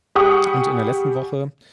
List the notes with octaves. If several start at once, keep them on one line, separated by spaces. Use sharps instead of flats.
G3 G4 G#4 F#5 C#6 D#6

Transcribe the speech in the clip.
Und in der letzten Woche